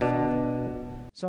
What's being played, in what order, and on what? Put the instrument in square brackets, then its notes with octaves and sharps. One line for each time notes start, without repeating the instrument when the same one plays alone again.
[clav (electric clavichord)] B2 D4